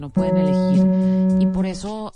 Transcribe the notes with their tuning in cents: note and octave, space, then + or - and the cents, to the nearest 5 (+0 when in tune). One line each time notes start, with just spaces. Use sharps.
F#3 +0
F#3 +20